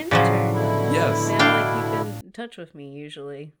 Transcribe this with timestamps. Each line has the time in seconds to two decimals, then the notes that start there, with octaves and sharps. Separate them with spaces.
0.11 A2 C#3 F3 F#3 D5
0.54 B2 D3 E4
1.39 D4 F5 G5